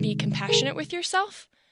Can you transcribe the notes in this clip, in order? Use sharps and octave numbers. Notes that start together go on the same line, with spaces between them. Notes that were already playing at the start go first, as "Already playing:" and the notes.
Already playing: C3 D#3 G#3
G#4 A#4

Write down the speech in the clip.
be compassionate with yourself.